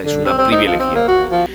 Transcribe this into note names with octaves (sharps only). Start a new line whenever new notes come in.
D3
C4
C4
D#4
F3
C4
A#3
F#4
F3